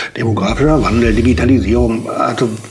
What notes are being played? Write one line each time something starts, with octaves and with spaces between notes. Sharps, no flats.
G#2
F#3
F#1
D1
G1
D#2
D#1
E2
D2
G2
D2
C2